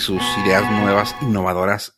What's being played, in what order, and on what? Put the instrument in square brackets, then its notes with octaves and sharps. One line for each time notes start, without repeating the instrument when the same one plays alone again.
[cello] B2 B3 [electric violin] G#5 C#6